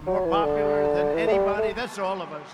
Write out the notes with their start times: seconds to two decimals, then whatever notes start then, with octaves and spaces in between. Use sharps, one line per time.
0.07 F#3
0.25 E3
0.43 D3
1.14 E3
1.27 A3
1.33 G3
1.58 A3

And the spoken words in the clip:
More popular than anybody. That's all of us.